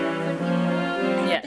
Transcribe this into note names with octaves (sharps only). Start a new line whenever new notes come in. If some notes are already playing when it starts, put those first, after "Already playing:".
Already playing: E3 G3 C#4
F3 A#3 C#4
F4
G3 C4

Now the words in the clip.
from people. And Yes.